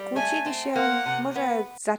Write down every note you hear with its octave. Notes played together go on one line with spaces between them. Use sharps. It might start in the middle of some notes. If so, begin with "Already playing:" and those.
Already playing: G3
A3 G#5
C4
A#3 F#5
C3
B3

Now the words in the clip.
kłócili się może za